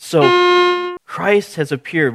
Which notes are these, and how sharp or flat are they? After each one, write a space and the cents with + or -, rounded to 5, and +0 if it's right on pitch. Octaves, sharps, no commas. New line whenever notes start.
F4 +35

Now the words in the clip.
So Christ has appeared.